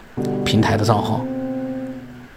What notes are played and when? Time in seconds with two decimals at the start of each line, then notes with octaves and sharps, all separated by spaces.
0.17 B2 D3 G3
0.68 A3
1.17 C4